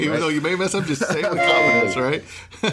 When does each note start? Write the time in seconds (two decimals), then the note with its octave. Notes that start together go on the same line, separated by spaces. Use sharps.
1.37 C#4 F4 D#5 F5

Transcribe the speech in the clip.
Even right? though you may mess up, just say it with confidence, right?